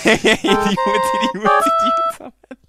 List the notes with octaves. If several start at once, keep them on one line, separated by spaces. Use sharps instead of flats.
G#3 A4 G5
C5 A#5
G#4 C#5 D5 G5
E5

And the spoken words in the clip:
idiot, idiot, idiot.